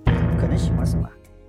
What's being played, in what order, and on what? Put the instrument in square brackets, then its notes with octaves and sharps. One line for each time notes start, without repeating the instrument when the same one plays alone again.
[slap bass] A#1 E2 A2 D#3